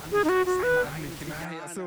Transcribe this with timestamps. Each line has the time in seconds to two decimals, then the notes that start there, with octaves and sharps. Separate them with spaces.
0.12 G#4
0.24 D#4
0.29 F#4
0.46 F#4
0.63 B4